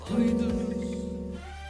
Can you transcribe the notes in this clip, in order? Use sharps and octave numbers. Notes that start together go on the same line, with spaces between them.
F#3 G#3 A#3 B3